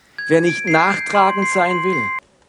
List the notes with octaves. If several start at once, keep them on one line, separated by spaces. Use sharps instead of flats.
G#6
D7
C7
G6
C6
C7
C6
C7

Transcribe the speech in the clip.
wer nicht nachtragend sein will,